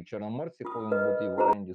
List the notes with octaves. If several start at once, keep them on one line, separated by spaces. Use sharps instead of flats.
F4 D#6
B4 D#5
E4 F#4 G#4 C5 A#5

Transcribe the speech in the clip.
в Чорноморці, коли він був і в оренді